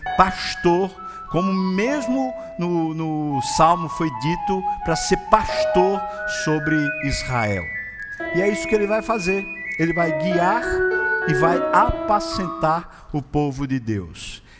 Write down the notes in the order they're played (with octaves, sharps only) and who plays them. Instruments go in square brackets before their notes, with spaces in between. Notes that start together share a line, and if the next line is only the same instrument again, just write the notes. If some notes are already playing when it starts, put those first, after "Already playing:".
[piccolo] A6
[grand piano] F#5 [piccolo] G#6
[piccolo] G#6
E6
C#6
B5
[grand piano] E5
[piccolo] G#5
A5
B5
C#6
B5
A5
G#5
G#5
F#5
G#5
A5
[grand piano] D#5 [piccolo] F#5
[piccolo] G#5
E6
F#6
A6
G#6
F#6
D#7
B6
C#7
C#7
B6
A6
G#6
[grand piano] E4 [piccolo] B6
[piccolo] C#7
D#7
D#7
D#7
B6
C#7
B6
[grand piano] D#4
[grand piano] E4 [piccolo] G#6
[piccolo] A6
G#6
[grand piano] F#4 [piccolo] F#6
[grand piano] A4 [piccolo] F#6
[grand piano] F#4 [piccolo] G#6
[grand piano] C#4
[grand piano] D#4 [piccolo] E6
[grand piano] E4 [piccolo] E6
[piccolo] E6
C#6
D#6